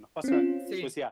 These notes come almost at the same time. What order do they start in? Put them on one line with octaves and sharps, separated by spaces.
C4 C#4 F4